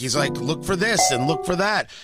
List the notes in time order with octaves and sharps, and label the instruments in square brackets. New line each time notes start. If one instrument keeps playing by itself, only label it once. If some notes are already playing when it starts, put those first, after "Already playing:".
[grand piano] D3 F3 B3
[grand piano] C#5 D5 E5 [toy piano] F#5
[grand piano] F#4 G4